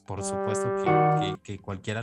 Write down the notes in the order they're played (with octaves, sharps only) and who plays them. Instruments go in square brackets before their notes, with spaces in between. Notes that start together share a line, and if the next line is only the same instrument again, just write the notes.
[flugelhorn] G3
[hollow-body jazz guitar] D#3 F#4 [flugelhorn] D5